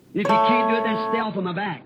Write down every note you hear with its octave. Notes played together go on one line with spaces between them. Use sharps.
A3 C#5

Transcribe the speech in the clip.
And if you can't do it, then stay off of my back.